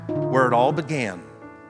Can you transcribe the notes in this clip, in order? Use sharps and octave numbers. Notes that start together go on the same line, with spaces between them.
D#4 F4
D3
F4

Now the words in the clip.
where it all began